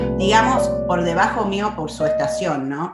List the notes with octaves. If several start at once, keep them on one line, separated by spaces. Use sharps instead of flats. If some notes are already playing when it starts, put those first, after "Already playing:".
Already playing: C2 A#2 F3 A3 B4
C#5
D5
D#5